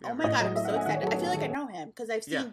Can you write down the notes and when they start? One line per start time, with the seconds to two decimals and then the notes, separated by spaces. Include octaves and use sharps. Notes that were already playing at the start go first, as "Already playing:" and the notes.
0.24 A2 D#5
0.40 F#3
0.55 A3 E5
0.65 F#5
0.70 C#4
0.76 G#5
0.86 D#3 F#5
0.97 C#5
1.02 F#3 G#4
1.07 A4
1.17 B3
1.32 D#3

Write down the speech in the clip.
oh my god, met. I'm so excited. I feel like I know him because I've seen Yeah.